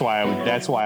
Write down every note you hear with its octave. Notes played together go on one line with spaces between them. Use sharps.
F#3 B3 E4 B4
C#5
B3 B4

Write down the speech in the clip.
why I would. That's why